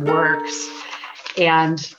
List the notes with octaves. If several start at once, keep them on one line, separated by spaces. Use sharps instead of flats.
D4 A4 A#4 A#5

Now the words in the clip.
works. And